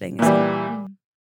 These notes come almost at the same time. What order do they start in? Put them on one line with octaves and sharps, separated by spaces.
A#2 E3 G3